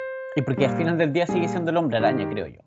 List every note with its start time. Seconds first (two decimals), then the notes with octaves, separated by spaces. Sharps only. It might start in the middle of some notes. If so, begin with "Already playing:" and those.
Already playing: C5
0.57 A#2 G3
1.29 A#2 G3 G#4
2.00 G#2 D#3 G#3 G4